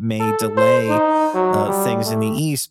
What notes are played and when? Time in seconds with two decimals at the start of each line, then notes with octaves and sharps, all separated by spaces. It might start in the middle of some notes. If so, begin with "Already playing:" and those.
0.20 A4
0.57 C5
0.90 D#4
1.34 F#3
1.66 G3
2.05 A3